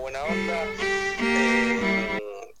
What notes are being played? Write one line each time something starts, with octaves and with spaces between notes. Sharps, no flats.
G3 A4
G4
A#3 G4
G3 E4